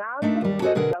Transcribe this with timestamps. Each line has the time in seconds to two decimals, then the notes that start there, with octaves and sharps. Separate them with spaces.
0.22 A3 D4 D#4 E5
0.41 D#2 G3
0.62 F#4 G#4 A4 C5 D5 D#5
0.75 B2 D3 G#4 A#4 F#5